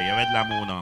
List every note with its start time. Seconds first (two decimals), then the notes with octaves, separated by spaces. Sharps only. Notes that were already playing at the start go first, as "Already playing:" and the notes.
Already playing: G5
0.51 G#5